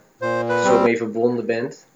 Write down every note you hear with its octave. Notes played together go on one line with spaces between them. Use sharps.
A#2 C5
B4
G3 C4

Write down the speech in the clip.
zo mee verbonden bent.